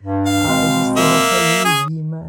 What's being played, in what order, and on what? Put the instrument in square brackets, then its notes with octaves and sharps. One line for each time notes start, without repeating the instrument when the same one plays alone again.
[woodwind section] G2
[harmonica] F5
[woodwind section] B2 G#3 C4
[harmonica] A#3 E5
[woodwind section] C#4 D#6 [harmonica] G#4 G#5